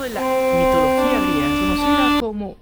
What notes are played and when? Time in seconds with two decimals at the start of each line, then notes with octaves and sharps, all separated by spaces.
0.15 C4
0.97 D4
1.81 D4